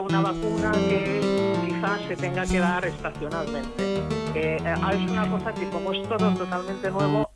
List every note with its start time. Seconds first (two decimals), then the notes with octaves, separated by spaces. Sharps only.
0.09 E3
0.25 E3
0.42 F2
0.58 F2
0.73 G3
0.89 D#3
1.06 C4
1.22 G3
1.38 A2
1.54 F3
1.70 F3
1.87 G#3
2.03 C#3
2.19 C#3
2.34 F#3
2.50 F#3
2.67 D2
2.83 D2
2.99 D2
3.15 D2
3.31 G3
3.47 A#3
3.64 B2
3.79 G3
3.96 D#2
4.11 A3
4.27 D#2
4.43 D#2
4.59 E2
4.76 F#3
4.92 F#3
5.08 F#3
5.24 D2
5.40 D3
5.56 G3
5.72 G3
5.87 G#2
6.04 G#2
6.19 F#3
6.36 F#3
6.52 B3
6.68 D2
6.85 D2
6.99 D3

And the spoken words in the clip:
una vacuna que quizás se tenga que dar estacionalmente. Eh, es una cosa que como es todo totalmente nuevo,